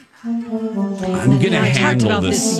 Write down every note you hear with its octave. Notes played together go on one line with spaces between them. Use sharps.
A#3
A3
G3
F#3
G3
F#3
G3
A3
C4
A#3
A3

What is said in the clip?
I'm And, gonna you know, I talked handle about this. this.